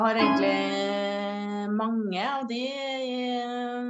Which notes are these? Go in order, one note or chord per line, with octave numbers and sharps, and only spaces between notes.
C#4 D4 E4 G#5 C6